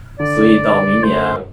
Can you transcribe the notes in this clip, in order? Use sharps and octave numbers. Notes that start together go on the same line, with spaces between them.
D3 D5
A3 C5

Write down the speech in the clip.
所以到明年，